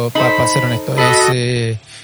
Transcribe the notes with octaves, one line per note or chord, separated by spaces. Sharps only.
D#4 A4 C5 B5
F#4 A4 D#5 B5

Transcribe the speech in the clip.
para ser honesto. Es, eh,